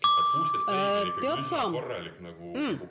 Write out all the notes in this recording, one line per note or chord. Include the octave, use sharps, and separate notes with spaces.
D6